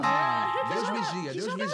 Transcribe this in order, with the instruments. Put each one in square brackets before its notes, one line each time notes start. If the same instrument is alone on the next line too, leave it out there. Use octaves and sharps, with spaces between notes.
[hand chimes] G#5 A5 C6 D#6 E6 A#6